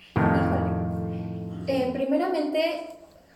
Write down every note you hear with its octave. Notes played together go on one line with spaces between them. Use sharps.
F2 A2 D#3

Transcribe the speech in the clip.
Híjole. Eh, primeramente,